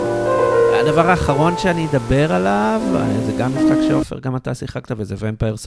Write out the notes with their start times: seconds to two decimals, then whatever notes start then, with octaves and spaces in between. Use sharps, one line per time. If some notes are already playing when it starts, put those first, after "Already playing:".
Already playing: A#2 G3 B3 D4 F4 B4
0.26 C5
0.39 B4
0.51 A#4
1.28 A4
2.79 G3 C4 E4
3.56 D#4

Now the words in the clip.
הדבר האחרון שאני אדבר עליו, אה, זה גם משחק שעופר, גם אתה שיחקת, וזה Vampire